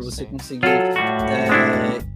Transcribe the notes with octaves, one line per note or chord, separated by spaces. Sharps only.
F#3 F4 A4
A2 G3 F#4
G#3 D4 E4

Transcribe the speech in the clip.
Você Sim. conseguir é,